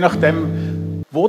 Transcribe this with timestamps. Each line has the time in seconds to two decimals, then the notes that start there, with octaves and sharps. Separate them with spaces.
0.11 G2 E3 A3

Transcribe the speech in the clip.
nachdem, wo